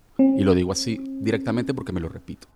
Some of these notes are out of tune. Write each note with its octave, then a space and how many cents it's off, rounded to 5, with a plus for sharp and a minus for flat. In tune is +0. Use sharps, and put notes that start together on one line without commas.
C4 +45